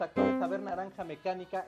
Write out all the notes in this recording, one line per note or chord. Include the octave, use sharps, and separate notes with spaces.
G2 C4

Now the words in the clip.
actores a ver Naranja Mecánica,